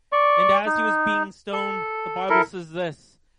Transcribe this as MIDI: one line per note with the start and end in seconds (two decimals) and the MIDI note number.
0.13 0.57 74
0.13 0.57 85
0.66 1.23 63
1.52 2.23 69
2.30 2.42 64
2.30 2.42 69
2.30 2.42 70